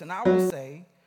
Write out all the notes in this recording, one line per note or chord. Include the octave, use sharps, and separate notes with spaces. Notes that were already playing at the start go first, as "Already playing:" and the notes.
F#3